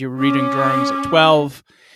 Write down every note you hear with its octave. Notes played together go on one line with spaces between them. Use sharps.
C#4 D6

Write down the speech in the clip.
You were reading drawings at twelve.